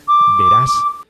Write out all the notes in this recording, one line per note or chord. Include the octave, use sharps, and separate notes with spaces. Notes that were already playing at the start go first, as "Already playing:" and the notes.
D6